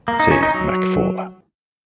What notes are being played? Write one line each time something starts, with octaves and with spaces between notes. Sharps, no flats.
A#3
D#4
C#4
D#4
F#3